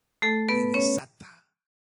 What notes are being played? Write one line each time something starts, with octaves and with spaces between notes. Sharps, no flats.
A3 A4
B3 B4
C#4 C#5